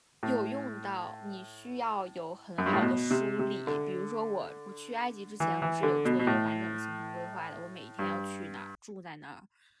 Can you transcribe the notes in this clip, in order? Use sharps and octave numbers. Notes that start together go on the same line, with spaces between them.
A2
F#2
G2
A2
B2
C3
C3
D3
E3
E3
D3
B2
B2
A2
G2